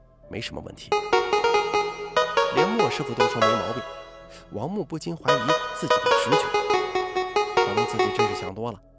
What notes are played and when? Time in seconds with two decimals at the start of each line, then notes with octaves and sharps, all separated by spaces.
0.92 G#4
1.13 F#4 A#4
1.33 G#4
1.44 A#4
1.54 G#4
1.75 G#4
2.17 B4 D#5
2.37 A#4 C#5
2.57 F#4 A#4
2.79 G#4
3.20 G#4 B4
3.42 C#5 E5
5.28 B4 D#5
5.49 B4 D#5
5.90 B4 D#5
6.06 B4
6.11 A#4 C#5
6.32 G#4 B4
6.54 G#4
6.69 G#4
6.74 F#4
6.95 F#4
7.16 F#4
7.36 G#4
7.57 F#4 A#4
7.77 G#4
7.99 F#4
8.19 G#4